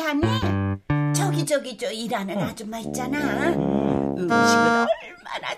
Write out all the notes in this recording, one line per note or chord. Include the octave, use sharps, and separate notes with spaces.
A2
G2
D3
D2
C#2
G#2 A#3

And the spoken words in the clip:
하니? 저기 저기 저 일하는 어. 아줌마 있잖아. 음. 음식을 얼마나